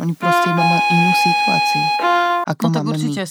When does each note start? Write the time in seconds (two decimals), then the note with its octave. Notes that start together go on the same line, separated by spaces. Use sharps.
0.23 F4
0.58 G#5
2.01 F4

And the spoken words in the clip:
oni proste iba majú inú situáciu. Ako no tak určite my.